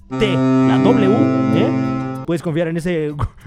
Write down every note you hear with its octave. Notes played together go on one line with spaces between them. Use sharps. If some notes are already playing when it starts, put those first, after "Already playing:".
C3
G2
A2
A2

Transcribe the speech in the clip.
T, la W, ¿eh? Puedes confiar en ese